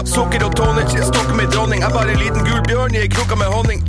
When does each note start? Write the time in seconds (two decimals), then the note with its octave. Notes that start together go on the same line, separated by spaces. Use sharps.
0.12 F3
0.23 F3
0.30 E3
0.55 D3
0.80 B2
1.04 C3
1.79 C3
2.04 C3
2.29 D3
2.53 E3